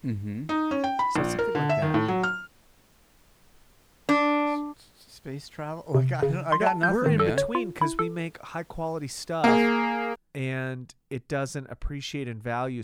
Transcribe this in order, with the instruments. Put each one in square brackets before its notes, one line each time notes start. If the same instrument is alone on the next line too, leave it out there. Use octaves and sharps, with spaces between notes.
[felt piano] D#4
C#4
G5
B5
A#1
A#4
D3
E5
D#3
A2
F#3
F6
[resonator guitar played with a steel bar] D4
[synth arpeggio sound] C3
C#3
C6
A5
G6
D#3
A4
C#5
F4
E4
A4
[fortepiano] A#3 G#4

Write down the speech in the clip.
Mm-hmm. So it's something like that. Space travel? Like I, don't, I got No, nothing, We're in man. between because we make high quality stuff and it doesn't appreciate in value.